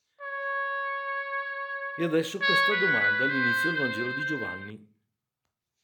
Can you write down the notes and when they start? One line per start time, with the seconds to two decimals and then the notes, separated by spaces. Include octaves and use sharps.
0.22 C#5
2.42 C#5
2.71 B4
3.00 B4
3.30 C5
3.74 C5
4.18 C5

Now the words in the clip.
E adesso questa domanda all'inizio del Vangelo di Giovanni.